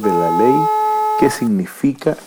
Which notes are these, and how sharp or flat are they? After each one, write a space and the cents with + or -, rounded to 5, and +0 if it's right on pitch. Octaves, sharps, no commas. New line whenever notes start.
A4 -45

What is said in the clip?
de la ley qué significa